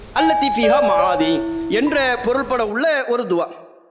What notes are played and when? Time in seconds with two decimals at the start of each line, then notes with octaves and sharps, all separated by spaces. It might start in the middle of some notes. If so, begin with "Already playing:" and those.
0.18 G#5
0.63 D5
0.82 G#5
0.99 C#5
1.20 E4
1.87 B5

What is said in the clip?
அல்லத்தி ஃபீஹா மஹாதி என்ற பொருள்பட உள்ள ஒரு துவா.